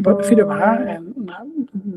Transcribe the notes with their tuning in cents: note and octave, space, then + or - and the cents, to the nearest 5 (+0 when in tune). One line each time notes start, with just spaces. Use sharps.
G#3 -40 D5 +20